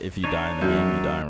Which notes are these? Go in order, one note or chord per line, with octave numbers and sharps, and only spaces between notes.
D4 D#4 C#5
F#2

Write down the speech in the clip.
If you die in the game, you die in